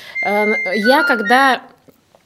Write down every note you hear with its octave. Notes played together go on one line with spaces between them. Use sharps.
C7
B6
F#6
F6
A#6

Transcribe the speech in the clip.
Э, я когда